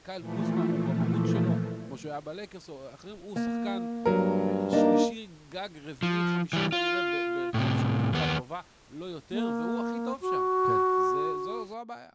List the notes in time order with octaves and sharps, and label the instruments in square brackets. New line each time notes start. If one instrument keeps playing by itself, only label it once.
[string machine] A#2 E3 F3 A3
[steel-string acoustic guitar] A#3
[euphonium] G2 [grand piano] F#3 A#4
[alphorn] A#3 [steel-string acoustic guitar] D4 D#4
[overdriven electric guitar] F3
E3 G3
F4
A2 C3
D#2 B3
[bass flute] A#3
F#4